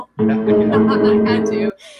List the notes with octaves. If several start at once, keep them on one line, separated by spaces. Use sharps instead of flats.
A2
G#3 D#4
A2
G#3 D#4
A2